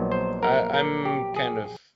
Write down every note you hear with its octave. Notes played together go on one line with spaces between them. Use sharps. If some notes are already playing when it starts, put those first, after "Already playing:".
Already playing: A#1 A#2 F#3 B3 D#4
C5
A#4
A#4
G4
G#4